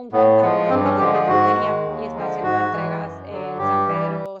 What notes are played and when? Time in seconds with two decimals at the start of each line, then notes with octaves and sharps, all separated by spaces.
0.13 A2 B3
0.41 F3 G#3 B3
0.70 G2 C4
0.85 C#4
0.99 D3 F3 G#3 G4
1.14 G#4
1.28 G#2 F#4
1.57 D#3 G#3
1.86 D#2
2.14 D3 F3 G#3
2.43 G#2 F#4
2.72 E3 G#3
3.00 F#2
3.29 D3 F#3
3.58 G2 G4
3.87 E3 G3